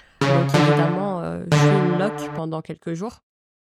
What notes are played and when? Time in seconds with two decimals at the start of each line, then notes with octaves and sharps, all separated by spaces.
0.21 C#3
0.54 D3
1.52 D3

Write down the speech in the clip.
Donc évidemment euh, je suis une loque pendant quelques jours.